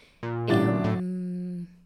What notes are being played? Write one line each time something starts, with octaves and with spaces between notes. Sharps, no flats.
A#2
A1 D3 D4 E4 A6
A2